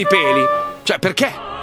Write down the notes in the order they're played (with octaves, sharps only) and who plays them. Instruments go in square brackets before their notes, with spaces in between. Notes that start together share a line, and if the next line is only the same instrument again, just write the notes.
[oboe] D5
B5
D5